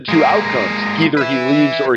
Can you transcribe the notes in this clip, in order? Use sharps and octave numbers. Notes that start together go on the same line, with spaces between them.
G#3 A#3
B4 E5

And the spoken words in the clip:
two outcomes. Either he leaves or